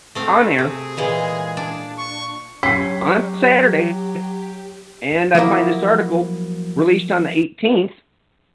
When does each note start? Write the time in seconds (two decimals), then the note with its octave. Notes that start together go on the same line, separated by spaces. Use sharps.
0.15 A3 C4 F5
0.59 C3 G#4
0.97 A#2 E3 G#3
1.57 D4
1.98 C#6
2.63 F#3 C#4 G4 B6 C7
5.35 F3 F#3 A#3 E4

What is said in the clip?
on air on Saturday, and I find this article released on the 18th.